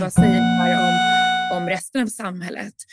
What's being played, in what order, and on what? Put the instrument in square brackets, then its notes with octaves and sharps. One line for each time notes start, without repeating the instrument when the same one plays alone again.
[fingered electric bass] F3 A#3 [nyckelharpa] F#5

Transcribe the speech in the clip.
Vad säger det här om, om resten av samhället?